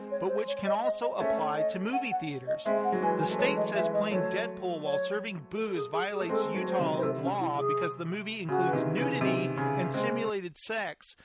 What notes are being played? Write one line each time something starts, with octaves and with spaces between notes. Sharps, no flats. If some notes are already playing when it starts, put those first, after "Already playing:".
Already playing: G#3 C4
C#5
C5
C#5
D#5
D#5
D#5
A3 C#4 E5
D#5
F#5
F#5
D#5
G#3 C4 E5
F#5
F#3
E3 G#3 G#5
G#5
A3
E3 G#3 C#5
D#5
E3 G#3 E5
D#5
F#3 A3 C#5
C#5
A4
G#4
G#4
G#4
A3
G#3 C4 A4
F#3 A3
C5
C3 D#3
C5
C3 A4
C#4
E4
G#4
C#3 F#4
E3
C3 D#3
C#3 E3
C3 D#3 C4
C#3
G#3 C4